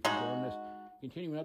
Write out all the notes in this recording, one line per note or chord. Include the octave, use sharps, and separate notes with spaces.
G#3 D#4 F#4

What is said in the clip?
for joining us. Continuing